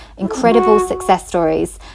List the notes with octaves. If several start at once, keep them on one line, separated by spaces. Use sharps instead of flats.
E4
A4
C4
F3
F#4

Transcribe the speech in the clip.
incredible success stories